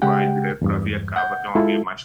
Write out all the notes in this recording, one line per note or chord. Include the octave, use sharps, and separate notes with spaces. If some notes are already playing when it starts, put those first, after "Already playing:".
C#3 G#3 G4 F#5 G5
E2 G2
F#5 G6
G#3 E4 F4 A4